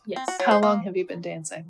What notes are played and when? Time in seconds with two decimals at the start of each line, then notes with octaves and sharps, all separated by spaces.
0.16 C4
0.28 F#4
0.40 F#3
0.51 C5
0.63 A#3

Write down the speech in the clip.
Yes. How long have you been dancing?